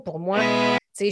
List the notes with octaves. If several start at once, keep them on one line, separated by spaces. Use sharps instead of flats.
B2 G#3 B3 E4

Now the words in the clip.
Pour moi,